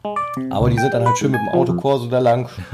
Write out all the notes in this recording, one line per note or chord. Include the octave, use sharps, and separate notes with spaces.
G#3
D5
C3
C#2
G5
G3
B4
G#2
G#5
F3
F2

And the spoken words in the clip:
Aber die sind dann halt schön mit dem Autokorso da lang